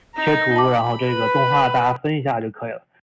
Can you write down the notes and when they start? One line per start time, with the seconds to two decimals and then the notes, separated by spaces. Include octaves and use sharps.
0.14 D#4 A#5
0.56 A5 B5 D6
1.11 B4